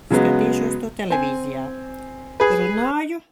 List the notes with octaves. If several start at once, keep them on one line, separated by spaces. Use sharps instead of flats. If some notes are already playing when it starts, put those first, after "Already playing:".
C#3 F#3 G#3 B3
C4 G#5
G#4 B4